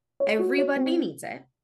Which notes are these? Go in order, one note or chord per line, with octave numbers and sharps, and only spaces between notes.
C#5
F#4
C#5
C4